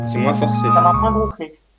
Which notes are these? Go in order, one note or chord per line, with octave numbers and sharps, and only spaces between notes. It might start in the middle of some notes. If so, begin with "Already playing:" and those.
Already playing: A#2 G#5
G#3
A#2 G#5
D#6
G#3 D#6
D#6
C#2 C#6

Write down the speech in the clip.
c'est- c'est moins forcé. Ça m'a moins gonflé